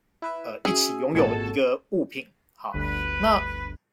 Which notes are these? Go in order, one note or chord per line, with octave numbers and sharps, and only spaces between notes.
E4 B4 E5
C#4 F#4 G#4 E5
G#1 A#2 G#3 F#4 A4 G#6
G1 D2 B4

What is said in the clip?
呃一起拥有一个物品。好，那。